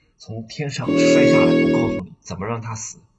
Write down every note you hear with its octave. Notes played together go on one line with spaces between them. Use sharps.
E1 C#5